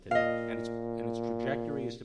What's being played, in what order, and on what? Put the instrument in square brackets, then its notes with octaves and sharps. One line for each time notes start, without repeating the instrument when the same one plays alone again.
[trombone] A#2 [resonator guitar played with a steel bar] D#5 F5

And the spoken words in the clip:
today, and its, and its trajectory is to